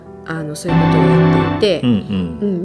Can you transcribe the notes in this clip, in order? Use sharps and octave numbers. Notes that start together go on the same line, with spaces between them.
G1 E3 C4 D4 F#4 A5